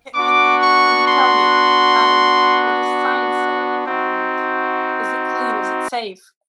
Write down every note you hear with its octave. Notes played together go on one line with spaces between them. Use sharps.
B3 D4 F#4 D6
C#6
C6
C4 D#4 F#4